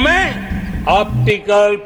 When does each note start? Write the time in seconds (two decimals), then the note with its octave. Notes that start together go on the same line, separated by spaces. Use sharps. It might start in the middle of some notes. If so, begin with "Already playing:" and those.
0.02 C4
0.22 D3 G3
0.50 F3 G3
0.73 D3 A3
1.09 B1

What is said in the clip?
में ऑप्टिकल